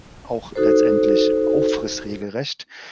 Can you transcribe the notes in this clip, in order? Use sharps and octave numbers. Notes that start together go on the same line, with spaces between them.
D#4 F#4 A4 C5